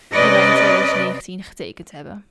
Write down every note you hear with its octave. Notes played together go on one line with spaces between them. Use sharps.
C3 C#4 B4 D5 D#5